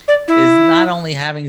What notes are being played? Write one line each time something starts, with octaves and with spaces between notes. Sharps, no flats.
D5
E4